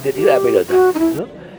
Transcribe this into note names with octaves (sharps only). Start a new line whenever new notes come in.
G4
F#4
D#4
E4